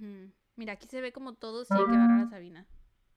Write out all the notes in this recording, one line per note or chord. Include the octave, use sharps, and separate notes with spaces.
G3
G4
A#3